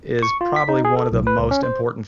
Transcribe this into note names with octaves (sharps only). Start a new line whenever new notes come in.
C#6
F4
B6
D#4
G#4
A4
B1
B4
C#2
C#4
C5